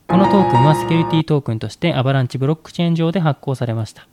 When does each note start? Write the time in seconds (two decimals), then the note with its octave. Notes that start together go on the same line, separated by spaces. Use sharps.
0.09 C2 A#2 F3 G#5
0.24 A#5
0.39 G#5
0.55 A#5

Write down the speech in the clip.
このトークンはセキュリティトークンとしてアバランチブロックチェーン上で発行されました。